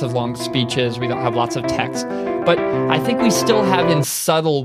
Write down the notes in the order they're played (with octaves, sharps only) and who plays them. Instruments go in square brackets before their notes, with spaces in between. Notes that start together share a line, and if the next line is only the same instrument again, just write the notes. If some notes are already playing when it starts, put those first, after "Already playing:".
Already playing: [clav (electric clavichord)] E4 F4
B2
B2
E4 F4
B2
B3
B2
E4 F4
E4 G4
F4
E4
E4
C3 E4
E4
B3
G3
E4 F4
G3 F4
G3 E4 G4
C3
C4
C4
E4 F4 A4
C3
C5
C4 G4 B4
C3
E4 B4 D5